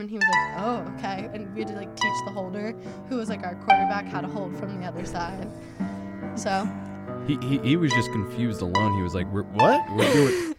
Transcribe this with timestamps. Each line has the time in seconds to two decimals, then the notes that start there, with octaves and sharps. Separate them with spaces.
0.21 A5
0.33 D2 B5
0.75 C3
1.17 A1
1.59 A2
2.01 B2 B5
2.44 F#3
2.85 G1
3.28 G2
3.70 F#2 G5
4.12 D3
4.53 E1
4.96 E2
5.38 A1
5.80 G2
6.22 G1
6.64 G2
7.07 B2
7.49 A3
7.90 B2 B5
8.33 A3
8.75 G1 B5
9.18 G2
9.59 A1 A5
10.01 G2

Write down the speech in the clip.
and he was like, "Oh, okay." And we had to like teach the holder, who was like our quarterback, how to hold from the other side. So He, he he was just confused alone. He was like, We're, "What? We're doing?